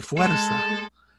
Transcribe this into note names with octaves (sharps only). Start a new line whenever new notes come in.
G#3 A4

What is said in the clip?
fuerza